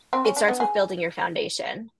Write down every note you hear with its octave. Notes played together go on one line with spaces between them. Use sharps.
C4
C#4
D4
B3
G#4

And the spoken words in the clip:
it starts with building your foundation.